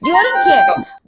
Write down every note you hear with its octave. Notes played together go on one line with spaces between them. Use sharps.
C6
A#5
F#6
G5
G5